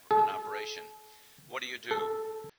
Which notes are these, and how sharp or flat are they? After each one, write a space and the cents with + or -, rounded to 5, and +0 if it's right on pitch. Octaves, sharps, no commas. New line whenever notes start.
A4 -45
A4 -5